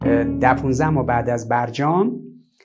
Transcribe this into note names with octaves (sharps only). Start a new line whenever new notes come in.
D#1 C#4